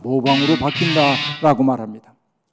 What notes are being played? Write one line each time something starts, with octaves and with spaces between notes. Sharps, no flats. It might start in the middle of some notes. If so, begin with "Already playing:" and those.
B2
C#3
C3
D#3
D3